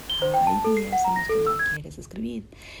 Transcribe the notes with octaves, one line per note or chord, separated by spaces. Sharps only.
G7
C5
G5
A5
A4
C7
F#5
A#5
A#6
A4
E6
G#6